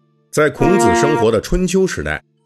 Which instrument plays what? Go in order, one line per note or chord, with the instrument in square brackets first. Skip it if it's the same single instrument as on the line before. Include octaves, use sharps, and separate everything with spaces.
[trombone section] A#3 [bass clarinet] F4